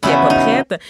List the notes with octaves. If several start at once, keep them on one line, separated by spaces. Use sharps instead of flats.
E2 C#3 F#3 B3 E4
D#4